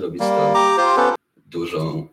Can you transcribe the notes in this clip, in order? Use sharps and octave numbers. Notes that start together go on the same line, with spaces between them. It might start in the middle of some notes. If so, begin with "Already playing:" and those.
G3 A#3
G4 A#5 D6
F4 G4 C5
B3 C#4 A4 B4